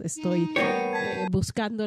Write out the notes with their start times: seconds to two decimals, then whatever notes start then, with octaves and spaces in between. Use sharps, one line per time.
0.16 D#4
0.56 G3 A#3 B3 C#5 G6 C7 D#7
0.93 A5 G#6 B6